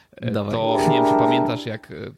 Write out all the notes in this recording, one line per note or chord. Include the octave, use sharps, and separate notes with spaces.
A3 D4 E4 G4 G#4 A#4